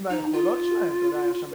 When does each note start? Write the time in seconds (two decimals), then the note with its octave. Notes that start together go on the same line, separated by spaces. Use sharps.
0.10 D#4
0.33 F4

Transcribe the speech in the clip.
מהיכולות שלהם, אתה יודע, היה שם